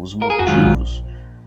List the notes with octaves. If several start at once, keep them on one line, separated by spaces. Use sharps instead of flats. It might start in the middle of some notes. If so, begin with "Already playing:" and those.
A#4
G#4
F#4
G#2 D#3 F#3 F4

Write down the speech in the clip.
os motivos,